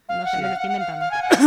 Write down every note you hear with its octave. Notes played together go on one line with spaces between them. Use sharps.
F5
F#5
F5
F#5
F#5
F5
F5
G#5
F#5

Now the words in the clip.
No sé, me lo estoy inventando.